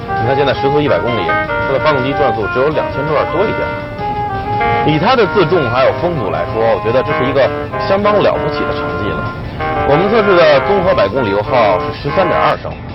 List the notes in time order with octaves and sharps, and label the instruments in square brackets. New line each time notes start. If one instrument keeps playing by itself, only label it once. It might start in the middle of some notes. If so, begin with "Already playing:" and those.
Already playing: [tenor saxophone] A#3
[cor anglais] G4
G#4
G#4
[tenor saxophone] D#4 [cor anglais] A#4
[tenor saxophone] F4
[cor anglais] G#4
[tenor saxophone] D#4
[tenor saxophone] D4 [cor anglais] A#4
[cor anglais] A#4
G4
F4
[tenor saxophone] D4 [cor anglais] D#4
[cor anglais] A#4
G#4
C5
A#4
G#4
G#4
G4
G#4
[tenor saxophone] A#3
G3
[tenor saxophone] D#3 [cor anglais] A#4
[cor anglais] F4
[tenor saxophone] C3 [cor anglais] D#4
[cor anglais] C4
D4
C4
G#3
[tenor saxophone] D#3
D3
[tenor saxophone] C3 [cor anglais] G#3
[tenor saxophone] D3 [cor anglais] C4
[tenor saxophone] D3 [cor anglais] D#4
[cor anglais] F4
F4
[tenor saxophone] D#3 [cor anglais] G4
[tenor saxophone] D3
D3
C3
[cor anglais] F4
A#4
G#4
C5
A#4
[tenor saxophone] D3 [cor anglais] C4
[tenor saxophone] D#3 [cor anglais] G#3